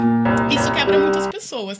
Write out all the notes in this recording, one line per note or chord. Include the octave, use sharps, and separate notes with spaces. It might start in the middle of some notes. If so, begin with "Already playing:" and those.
Already playing: A#2
C2
C2
G3